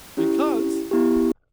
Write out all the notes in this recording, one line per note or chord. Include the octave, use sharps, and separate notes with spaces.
C#4 E4 G4
B3 E4 G4